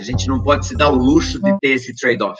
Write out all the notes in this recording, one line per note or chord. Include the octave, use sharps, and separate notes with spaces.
A1 F#2
E2
G1 E2 C4
G3